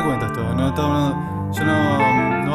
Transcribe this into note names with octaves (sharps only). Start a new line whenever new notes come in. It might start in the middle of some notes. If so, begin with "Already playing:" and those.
Already playing: A3 G4
D3
F2
F3
D3
G2
A2 G4
G3
A4
G3 E4
F4